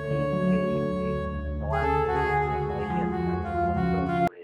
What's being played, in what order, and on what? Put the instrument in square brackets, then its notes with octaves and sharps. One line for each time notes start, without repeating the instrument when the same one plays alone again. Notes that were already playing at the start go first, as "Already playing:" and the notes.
Already playing: [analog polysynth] D2 A3 [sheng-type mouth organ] C#5
[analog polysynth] D3
F#3
D2
D2
D2
D2
D2
D2
[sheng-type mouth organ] G#4
[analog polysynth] C#3 [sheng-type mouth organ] A4
[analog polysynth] D2 [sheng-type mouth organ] F#4
[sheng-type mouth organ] G#4
[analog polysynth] D2
[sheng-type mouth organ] G#4
[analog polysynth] G#3 [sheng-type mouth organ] F#4
[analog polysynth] F2 [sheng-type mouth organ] F#4
[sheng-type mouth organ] G#4
[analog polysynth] F3
[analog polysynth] F3 [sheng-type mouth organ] F#4
[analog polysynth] F2
[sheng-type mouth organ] F4
[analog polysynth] F3
[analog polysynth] C#3 [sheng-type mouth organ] F#4
[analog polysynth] C#3
[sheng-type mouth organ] F4